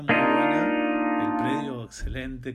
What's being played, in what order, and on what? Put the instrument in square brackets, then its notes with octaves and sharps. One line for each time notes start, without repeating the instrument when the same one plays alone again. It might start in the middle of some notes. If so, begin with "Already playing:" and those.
[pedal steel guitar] A#3 D4 D#4 F4